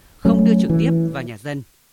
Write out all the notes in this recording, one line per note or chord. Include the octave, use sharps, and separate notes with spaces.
F#3 A3 C#4
E3